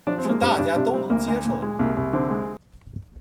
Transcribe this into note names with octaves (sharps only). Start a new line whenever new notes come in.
F3 D4
C4
G#3 A#3
G2 C4
G2 D4
C3 D4
G3 C4
D2 A#3
D2
A#2
G#3
C2 A#3
C2
D3 C4
G#3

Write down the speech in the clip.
是大家都能接受的人物。